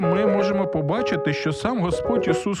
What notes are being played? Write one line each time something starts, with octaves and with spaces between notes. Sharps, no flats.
G#4 C#5
G#4 C#5
B4 D#5
G#4 C#5
G#4 C#5
G#4 C#5
B4 D#5
G#4 C#5
F#4 B4
F#4 B4